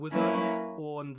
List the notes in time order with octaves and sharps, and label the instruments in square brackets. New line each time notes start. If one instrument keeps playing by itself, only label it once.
[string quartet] F#3 A#3 C#4 E4 B4